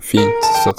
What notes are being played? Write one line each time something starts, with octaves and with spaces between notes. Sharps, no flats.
A#4
A5
G5